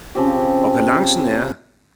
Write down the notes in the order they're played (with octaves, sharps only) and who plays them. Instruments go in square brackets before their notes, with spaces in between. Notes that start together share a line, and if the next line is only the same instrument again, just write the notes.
[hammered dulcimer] C#3 F3 C4 G4